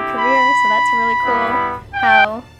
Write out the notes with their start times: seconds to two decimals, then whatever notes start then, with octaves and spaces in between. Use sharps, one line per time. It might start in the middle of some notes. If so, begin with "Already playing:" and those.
Already playing: C4 E4 G4
0.19 B5
1.24 G3 B3 E4
1.94 G5